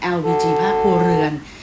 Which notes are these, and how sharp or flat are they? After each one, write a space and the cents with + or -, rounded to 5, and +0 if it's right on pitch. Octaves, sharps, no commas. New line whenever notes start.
F#4 +0 A4 +10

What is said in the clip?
LPG ภาคครัวเรือน